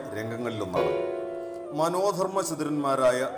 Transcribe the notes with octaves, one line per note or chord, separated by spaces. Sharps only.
F4 F#4 G#4 A#4 B4 C#5